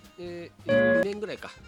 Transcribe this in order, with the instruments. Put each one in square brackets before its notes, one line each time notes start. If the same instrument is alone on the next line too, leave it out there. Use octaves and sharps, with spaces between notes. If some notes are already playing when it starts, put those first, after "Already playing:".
[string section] A#2 G#3 [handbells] C#5